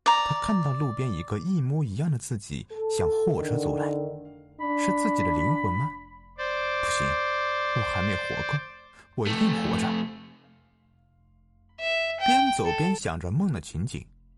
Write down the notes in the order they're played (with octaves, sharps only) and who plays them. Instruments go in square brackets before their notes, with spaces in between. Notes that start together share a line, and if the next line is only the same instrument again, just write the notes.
[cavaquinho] D5 A#5
[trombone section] A4
D3 D#3
[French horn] D4 [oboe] B5
[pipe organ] C5 D5
[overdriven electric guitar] F2 A3
[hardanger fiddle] E5
G5
A4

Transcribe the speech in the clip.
他看到路边一个一模一样的自己向货车走来，是自己的灵魂吗？行，我还没活够。我一定活着。边走边想着梦的情景，